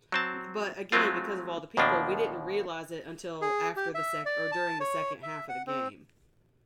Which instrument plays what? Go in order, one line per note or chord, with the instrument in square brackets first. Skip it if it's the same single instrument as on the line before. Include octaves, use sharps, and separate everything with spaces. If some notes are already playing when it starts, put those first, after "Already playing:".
[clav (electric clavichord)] F#3 C4 A5
F#3 G#3 A3 C4 F4
D#2 B2 F3 A#3 D4
[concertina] G#4
G4
E5
D5
A5
C#5
E5
F#5
C4